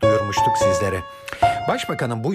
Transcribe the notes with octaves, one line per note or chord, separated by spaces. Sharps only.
C#5
A5
C#5
F5